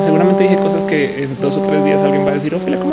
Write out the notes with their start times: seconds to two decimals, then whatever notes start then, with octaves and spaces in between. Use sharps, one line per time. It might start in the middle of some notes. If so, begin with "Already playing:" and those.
Already playing: G3
1.39 G3
2.54 F#3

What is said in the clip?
Seguramente dije cosas que en dos o tres días alguien va a decir, Ophelia, ¿cómo